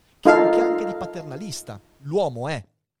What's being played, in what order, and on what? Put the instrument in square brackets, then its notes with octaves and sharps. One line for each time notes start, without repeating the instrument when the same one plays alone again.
[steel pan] D#4 F4 A4 F5